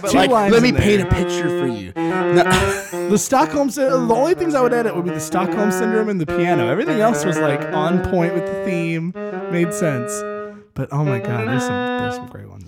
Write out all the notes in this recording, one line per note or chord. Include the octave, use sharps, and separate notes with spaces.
E3
D3
D#3
E3
F3
F3
F#3
F3
E3
F#3
F3
F#3
G3
F3
D#3
E3
D#3
D3
D#3
D#3
D3
D#3
E3
F3
E3
F#3
F3
F3
D#3
D#3
D3
D#3
D#3
D3
D#3
F#3
F3
F#3
G3
G#3
F#3
G3
G#3
G3
G#3
A3
C4
B3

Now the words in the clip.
but two like, lines Let me in paint a picture for you. No, The Stockholm. The only things I would edit would be the Stockholm syndrome and the piano. Everything else was like on point with the theme, made sense. But oh my god, there's some there's some great ones